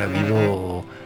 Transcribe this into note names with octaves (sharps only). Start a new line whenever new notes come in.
C#3
D#3
C#3
D#3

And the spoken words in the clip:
habido